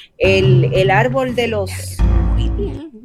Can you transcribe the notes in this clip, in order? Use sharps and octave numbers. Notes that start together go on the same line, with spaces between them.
G2 D4
C3 D#3
C#3 C4
F#2
A1 F2